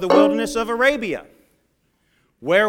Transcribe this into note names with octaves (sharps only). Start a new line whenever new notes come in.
D4 C#5